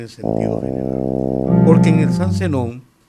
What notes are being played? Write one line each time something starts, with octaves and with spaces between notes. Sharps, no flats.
A1
C2
B2 F3 G3
G2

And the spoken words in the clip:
en sentido general. Porque en el San Zenón